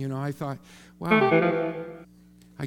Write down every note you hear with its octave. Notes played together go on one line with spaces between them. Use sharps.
A3
G4
E3
F3
E3